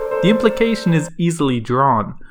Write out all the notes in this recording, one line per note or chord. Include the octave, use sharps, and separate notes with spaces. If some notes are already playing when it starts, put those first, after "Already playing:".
Already playing: A4 A#4 C5 D5
A4 C5